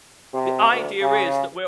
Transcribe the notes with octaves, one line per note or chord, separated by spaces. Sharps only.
C3
D2
C#3